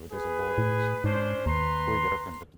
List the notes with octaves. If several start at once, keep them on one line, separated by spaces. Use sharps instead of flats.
G#4 B4
A2
G#2 C#4 D4 C5
D#2 B4 A#5 C6